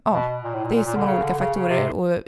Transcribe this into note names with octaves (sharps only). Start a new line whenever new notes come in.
B2
A#2
A2
A#2
A#2
A#2
D3
C#3
D3
C#3
C#3
C3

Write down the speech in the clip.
ja, det är så många olika faktorer och